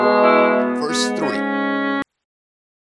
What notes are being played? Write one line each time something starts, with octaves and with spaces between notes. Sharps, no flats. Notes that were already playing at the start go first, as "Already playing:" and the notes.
Already playing: B2 G#3
E4
B3
G#2 G#3 B3
C#4